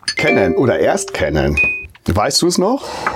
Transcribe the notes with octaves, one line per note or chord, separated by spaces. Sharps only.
C7
G4 D5 F5 D7
D#7